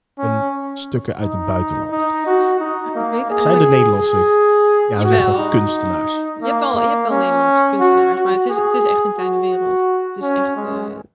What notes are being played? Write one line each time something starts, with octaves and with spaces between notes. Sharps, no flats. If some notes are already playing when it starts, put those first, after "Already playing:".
C#4
D#4
D#4
F#4
D#4
A#3
G#4
G#4
F#4
D#4
A#3
A#3
C#4
F#4
F#4
G#4
F#4
C#4
G#3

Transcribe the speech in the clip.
een stukken uit het buitenland? Ik weet Zijn er eigenlijk... Nederlandse ja, hoe zeg je dat, kunstenaars? Je hebt, wel, je hebt wel Nederlandse kunstenaars, maar het is, het is echt een kleine wereld. Het is echt... eh,